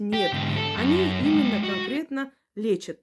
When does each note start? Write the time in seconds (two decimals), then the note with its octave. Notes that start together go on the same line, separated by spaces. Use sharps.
0.13 G4
0.33 G#2 D3
0.56 A4
0.77 F#2
1.24 G#3 G5
1.63 F#4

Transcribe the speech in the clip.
Нет. Они именно конкретно лечат.